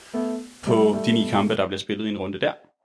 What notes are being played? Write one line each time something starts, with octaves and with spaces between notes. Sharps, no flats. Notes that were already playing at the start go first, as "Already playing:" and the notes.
A3 B3
G3 A3
G3 A3
B2